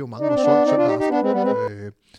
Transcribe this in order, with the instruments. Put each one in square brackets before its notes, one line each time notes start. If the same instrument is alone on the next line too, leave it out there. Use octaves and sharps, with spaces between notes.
[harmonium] D#4 [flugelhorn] D5
[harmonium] D4
C4
B3 D4
C4 D#4
D4 F4
D#4 G4
D#4 G4
[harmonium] B3 D4 [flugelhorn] B4
[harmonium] G#3 C4
G3 B3
G#3 C4